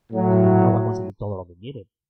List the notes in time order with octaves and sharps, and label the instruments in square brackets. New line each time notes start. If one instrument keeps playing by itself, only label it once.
[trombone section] A2 F#3